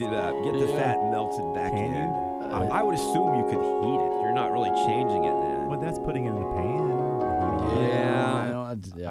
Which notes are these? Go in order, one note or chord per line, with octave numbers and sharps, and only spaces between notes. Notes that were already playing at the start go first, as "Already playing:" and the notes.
Already playing: F3 G#3 C#5 D#5 F5
C#3 A#5
B5
F3 A#5
B5
G#3 F#5 A#5
C#3
F#3 G#5 B5
C#3 G#5 B5
C#3 F#5 A#5
F3 F5 G#5
G#3 D#5 F#5
C#3 G#4 B4
G#3 F#4 A#4
C#3 F#4 A#4
C#3 A#4 C#5
F#3 F#5 A#5
A#2 G#5 B5
A#2 F#5 A#5
G#3 F5 G#5
C#3 D#5 F#5
C#3 C#5 F5
G#3
B2
B2
C#5
G#3 B4 D#5
F4 G#4
B2
F#4 A#4
B2
D#4
F#3 D#4 F#4
C#4 F4
A#2
D#4
A#2
C#4
F3 C#4 F4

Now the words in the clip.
heat it up, get the fat melted back Can in. you? I, I would assume you could heat it. You're not really changing it then. Well, that's putting it in the pan, heating Yeah, it. up. Yeah. you know, it's- yeah.